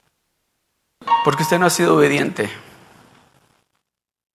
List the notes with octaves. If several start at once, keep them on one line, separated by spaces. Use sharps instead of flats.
A#5 C#6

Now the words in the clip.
Porque usted no ha sido obediente.